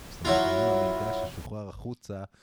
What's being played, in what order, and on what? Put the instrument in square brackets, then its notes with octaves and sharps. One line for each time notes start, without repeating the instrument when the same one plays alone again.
[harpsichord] F#3 E4 F4